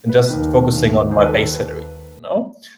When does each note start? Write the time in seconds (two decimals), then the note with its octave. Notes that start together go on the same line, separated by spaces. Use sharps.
0.09 B4
0.30 D#2 D#3
0.70 D#2 D#3
1.11 D#2 C5
1.14 D#3 B4
1.25 A4
1.33 B4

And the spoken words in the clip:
than just focusing on my base salary. You know.